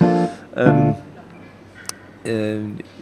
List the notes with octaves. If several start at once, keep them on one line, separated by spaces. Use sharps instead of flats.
F3 A#3 D4 F4 A4
D2 D3 A3 D4 F4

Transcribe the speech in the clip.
ähm, äh,